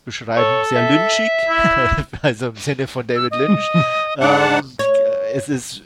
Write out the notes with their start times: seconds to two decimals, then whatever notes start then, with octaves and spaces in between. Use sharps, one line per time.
0.37 A4 C#5
0.76 E5
1.49 E4
3.16 E6
3.31 D#5
4.21 G#2 D4 F#5 D6
4.37 A5
4.79 C#5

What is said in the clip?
beschreiben, sehr lynchig, also im Sinne von David Lynch. ähm, es ist